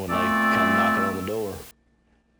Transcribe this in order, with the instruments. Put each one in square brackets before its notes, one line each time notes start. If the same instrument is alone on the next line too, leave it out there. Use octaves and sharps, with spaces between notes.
[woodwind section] A#2 A3 B3 C4 D5 E6